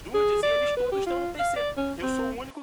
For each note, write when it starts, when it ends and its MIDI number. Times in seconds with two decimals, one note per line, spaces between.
0.14 0.42 68
0.43 0.74 74
0.76 0.91 71
0.92 1.05 67
1.06 1.29 65
1.39 1.52 77
1.56 1.70 74
1.77 1.93 61
2.03 2.31 60